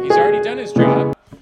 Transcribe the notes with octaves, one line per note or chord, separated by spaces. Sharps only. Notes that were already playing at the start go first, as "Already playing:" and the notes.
Already playing: F#4
G#4
C#3 E3 G#3 B3